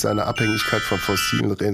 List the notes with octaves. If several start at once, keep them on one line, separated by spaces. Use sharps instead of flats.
E6
F#6 G6 D7 F7
D#6 F6 F#6 A6 B6 G7
D#6 E6
E6 F6 E7 F#7